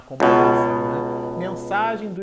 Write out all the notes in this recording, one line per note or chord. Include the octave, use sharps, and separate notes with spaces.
C#2 B2